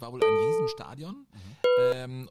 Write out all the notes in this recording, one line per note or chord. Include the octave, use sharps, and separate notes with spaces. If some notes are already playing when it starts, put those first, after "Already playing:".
A4
B4